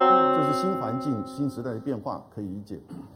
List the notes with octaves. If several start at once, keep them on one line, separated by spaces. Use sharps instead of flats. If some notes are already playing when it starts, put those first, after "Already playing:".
Already playing: F#3 C4